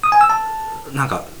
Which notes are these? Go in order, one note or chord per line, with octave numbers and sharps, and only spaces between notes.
D#6
G#5
E6
A5